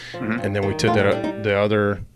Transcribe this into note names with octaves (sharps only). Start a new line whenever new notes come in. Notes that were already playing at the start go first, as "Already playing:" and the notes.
F3
G2
D#3
A2 F4
D#4
G3 D4
D#4